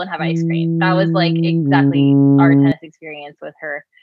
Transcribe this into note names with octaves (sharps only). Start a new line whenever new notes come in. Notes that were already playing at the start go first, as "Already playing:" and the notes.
E3
C#3
C#3